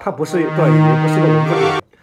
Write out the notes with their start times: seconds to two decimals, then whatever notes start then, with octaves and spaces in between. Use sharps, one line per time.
0.18 D#3
1.39 F#4 G4 A4 F5 C#6 D6